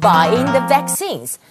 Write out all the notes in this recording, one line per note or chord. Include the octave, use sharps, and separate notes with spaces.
F3
C4
A3
A2
A#3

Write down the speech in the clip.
buying the vaccines.